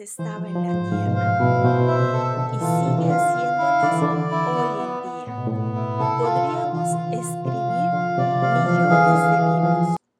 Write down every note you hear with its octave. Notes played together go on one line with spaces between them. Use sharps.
E3 C5
F3
C5
F3
C5
G#2
G#2 F5
B2
A2 F5
B2 E4
A2
B2 C5
E5
C3
A4
D3 A4
E3 F4
C3 F4
E3
D3 F5
F5
E4
D3 D5
E3
D3 D5
E4
B3
B3
B3
A2 B3
B2
A2 B3
E4
C3 A4
F4
D3
F4
D3
E3 F4
F4
F4
C3 F4
F3 F5
D3 F4
C3 D5
C3 F5
E3
F3 F5
D3
E3 G#4
E3
D3 F5
E3 G#4
E3
F3 G#4